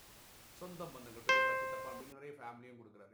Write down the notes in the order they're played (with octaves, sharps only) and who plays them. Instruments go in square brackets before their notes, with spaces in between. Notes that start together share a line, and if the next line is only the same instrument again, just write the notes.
[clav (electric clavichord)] C5